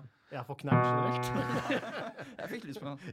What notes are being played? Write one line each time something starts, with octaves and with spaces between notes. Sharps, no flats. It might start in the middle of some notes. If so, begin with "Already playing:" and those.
B2